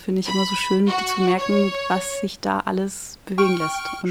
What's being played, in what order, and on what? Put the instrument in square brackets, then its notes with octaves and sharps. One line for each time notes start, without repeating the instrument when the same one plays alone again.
[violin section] B5
F#4
C#5
[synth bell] G5 C#6 F6 D7